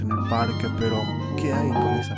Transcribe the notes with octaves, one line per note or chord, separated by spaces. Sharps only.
D6
F2 D#6
F3 G#3 F6
F2 F6
D#6
F3 G#3 B5
G#5
D#2 A#5
D3 F#3
D#2 A#5
A#5
D3 F#3 G#5
F#5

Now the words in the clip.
en el parque, pero ¿qué hay con esa